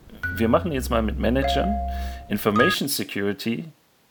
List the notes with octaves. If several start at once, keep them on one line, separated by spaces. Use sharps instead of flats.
F2 F#6
C2
C#5 F5
G#2 D#6 G#6